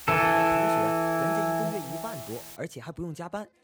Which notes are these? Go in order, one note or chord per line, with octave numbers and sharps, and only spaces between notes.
E3 A4